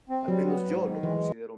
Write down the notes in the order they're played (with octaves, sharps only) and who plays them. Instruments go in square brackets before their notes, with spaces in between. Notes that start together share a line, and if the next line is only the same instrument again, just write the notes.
[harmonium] C4
[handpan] F#3 [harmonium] G3
[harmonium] B3
G#2
D#3
[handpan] E3 [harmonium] G#3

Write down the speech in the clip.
Al menos yo lo considero